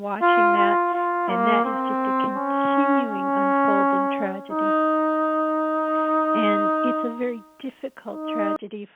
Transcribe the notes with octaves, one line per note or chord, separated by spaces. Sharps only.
F4
F4
F4
A#3
C4
C#4
C#4
D#4
D#4